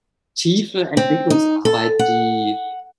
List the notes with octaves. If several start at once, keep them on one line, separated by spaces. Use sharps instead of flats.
C4
D#4
A4
F#5